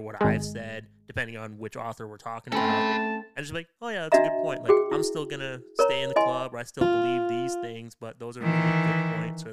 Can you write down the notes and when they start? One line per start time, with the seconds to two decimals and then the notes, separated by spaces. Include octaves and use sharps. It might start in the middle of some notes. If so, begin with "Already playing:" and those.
0.21 G#1 G#3
2.52 A3 C4 C#4 A4 A5 B5
4.12 D4 F#4 D#5 E5 A#5
4.69 F#4 G#4 G5
4.91 E4
5.79 A#4 C#5 A#5
6.16 E4 D#5 G#5 C6
6.81 F4
8.41 D#3 E3